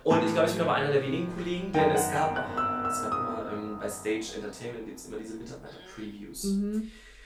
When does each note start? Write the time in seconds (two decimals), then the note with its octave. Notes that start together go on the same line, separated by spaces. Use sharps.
0.10 A2 E3 A5
1.74 F#2 D#3 G5
1.95 F#5
2.15 G5
2.36 F#6
2.57 E6
2.85 E6
3.12 D#6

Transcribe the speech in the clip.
Und ich glaube, ich bin aber einer der wenigen Kollegen, denn es gab, oh, es gab immer ähm, bei Stage Entertainment gibt es immer diese Mitarbeiter-Previews, Mhm.